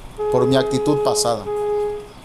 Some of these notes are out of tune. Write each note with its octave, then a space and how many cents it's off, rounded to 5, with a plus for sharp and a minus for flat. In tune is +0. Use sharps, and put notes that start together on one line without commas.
G#4 +20
G#4 +5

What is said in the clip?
por mi actitud pasada.